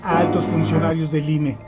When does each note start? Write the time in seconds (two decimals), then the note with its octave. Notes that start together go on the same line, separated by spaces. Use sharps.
0.11 G#2 F#3 B3 D4 F4
0.40 G#2
0.73 E3 G3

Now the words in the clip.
a altos funcionarios del INE.